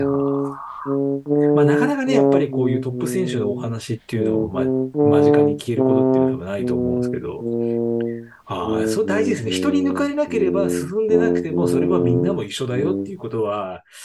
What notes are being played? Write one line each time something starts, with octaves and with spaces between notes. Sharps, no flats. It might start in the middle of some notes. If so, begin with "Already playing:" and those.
Already playing: C#3
C#3
D3
C#3
C3
B2
A2
C3
D3
C3
B2
A#2
A2
G2
F#2
F2
F2
F2
G2